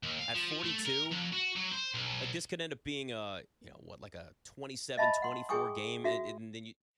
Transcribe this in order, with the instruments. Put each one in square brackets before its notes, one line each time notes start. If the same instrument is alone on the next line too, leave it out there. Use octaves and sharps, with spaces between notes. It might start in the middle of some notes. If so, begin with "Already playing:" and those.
[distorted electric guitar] D#2
F5
F3
A3
A#4
F2
F#4
F#3
C5
B1
[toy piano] D#5 E5 A5 B5
F#5 C6
G#4 G5 G#5 C#6 D#6
F#4 E5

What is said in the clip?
At 42, like this could end up being a, you know, what, like a 27 24 game. And, and then you,